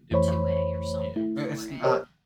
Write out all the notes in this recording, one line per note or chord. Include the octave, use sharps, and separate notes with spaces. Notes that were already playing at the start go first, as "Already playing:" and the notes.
F2 E3 A3 C5 C#5 B5
A3 E4
G4 A#4 C5 C#5 D#5